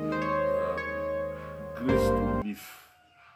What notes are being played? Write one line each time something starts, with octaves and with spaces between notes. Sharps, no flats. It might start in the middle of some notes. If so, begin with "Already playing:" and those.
Already playing: D#2 D#3 G#3 D#5
C5
C#5
C#5
G#1 G2 G3 A#3 C5